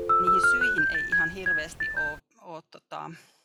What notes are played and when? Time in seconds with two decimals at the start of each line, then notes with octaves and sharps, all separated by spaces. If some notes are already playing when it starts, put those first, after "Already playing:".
Already playing: F4 A4 C5
0.09 E6
0.27 E6
0.44 F6
0.61 F#6
0.78 G6
0.94 A6
1.12 G#6
1.46 G#6
1.80 A6
1.97 G6